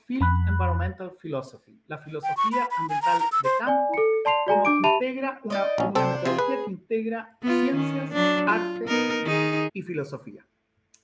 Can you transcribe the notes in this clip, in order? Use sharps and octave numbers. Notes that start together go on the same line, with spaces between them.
F2 B5 F#6
G5
C#6
B5
B5
G#5
A#5
A#5
E6
C5
D5 G#5
A4 C#7
D5 A5 C6 C7 F7
F#4 D5 G#5 A#5
D4 D6 D7
G4 E5 A5 B5 D#7 F7
D#4 D5 D#5
A#1 C#4
C3 C4 D4 A4 C5
C3 C4 F4 G#4
G#4 B4
B3 F4
D#3 C#4
F#3 D4
F4
B3 D#4 A#4
D#3 D#4 G#4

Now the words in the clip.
Field Environmental Philosophy, la filosofía ambiental de campo, como que integra una, como una metodología que integra ciencias, artes y filosofía.